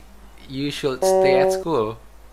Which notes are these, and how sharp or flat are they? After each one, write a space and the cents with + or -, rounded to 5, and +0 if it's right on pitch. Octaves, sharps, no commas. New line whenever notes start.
F#3 +35